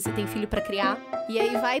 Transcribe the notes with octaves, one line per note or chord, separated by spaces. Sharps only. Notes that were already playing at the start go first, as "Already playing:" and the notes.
A2
D#5
C4
E5
G#4
E5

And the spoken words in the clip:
você tem filho pra criar, e aí vai